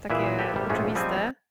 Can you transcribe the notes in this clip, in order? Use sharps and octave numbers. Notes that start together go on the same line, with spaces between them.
A#2 E3 E4 G#4 B4 E5
G4 A4 B4 E5
G#1 C3 G3
A#1 G#2 G#3 A3 C#4 F4
F3 G3 C4 D#4 G#5